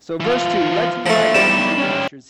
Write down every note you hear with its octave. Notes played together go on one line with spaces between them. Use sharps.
E3 F4
F3 A3 A#3 C5
G3 B3 D#4 E7
C#4 G4